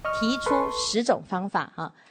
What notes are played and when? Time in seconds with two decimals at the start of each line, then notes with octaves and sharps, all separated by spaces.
0.05 D#5 C#6 F6
0.46 A4 B4 C6 C#6